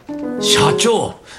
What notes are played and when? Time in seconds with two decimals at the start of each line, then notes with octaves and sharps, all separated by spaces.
0.09 D4
0.23 B3
0.38 G#3
0.52 G#3
0.68 F#3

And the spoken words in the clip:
社長、